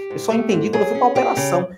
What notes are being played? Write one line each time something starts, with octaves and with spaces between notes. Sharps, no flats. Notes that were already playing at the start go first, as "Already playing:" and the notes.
Already playing: G4
G#2
A3
G#2
F#3 G#4
C#4
A#3 G4
C#3